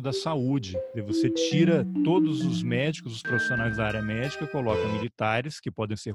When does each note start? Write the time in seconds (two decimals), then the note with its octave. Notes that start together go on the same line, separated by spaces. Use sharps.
0.11 G4
0.74 C5
1.09 E4
1.35 B4
1.51 F#3
1.96 D4
2.15 D#4
2.41 F3
3.25 D#3 A3 G6
3.57 C2
3.90 D#5
4.24 G4 D#5 D#7
4.69 F2 A4 B4 C5